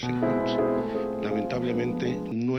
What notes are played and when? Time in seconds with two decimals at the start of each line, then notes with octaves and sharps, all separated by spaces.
0.03 B2
0.21 G#3 C4 E4 G#4
0.40 B2
0.58 G#3 C4 E4 G#4
0.76 A3
0.94 C4 F4 G#4
1.13 A3
1.31 C4 F4 G#4
1.49 F3
1.67 G#3 B3 D4
1.85 F3
2.04 G#3 B3 D4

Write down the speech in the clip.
se encuentre. Lamentablemente no